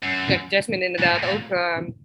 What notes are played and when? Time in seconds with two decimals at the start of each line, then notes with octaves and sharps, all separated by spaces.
0.03 F#2
0.99 G#2
1.23 A#2